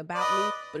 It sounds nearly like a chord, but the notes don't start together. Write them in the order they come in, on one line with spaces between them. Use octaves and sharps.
D5 B4 D#5